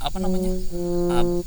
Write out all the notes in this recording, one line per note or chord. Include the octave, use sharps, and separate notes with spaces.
F#3
F3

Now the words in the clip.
Apa namanya? Ah,